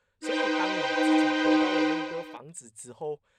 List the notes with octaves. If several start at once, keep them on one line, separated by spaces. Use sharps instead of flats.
D#4 B4 C5 G5